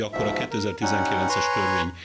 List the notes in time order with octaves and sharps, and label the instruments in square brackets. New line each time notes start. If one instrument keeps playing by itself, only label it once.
[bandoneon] G#2 B2 F3 E5
A#4
G3 C#4 D#4 F#5
B4 C#5 G#5 A#5 C6 C#6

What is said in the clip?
akkor a 2019-es törvény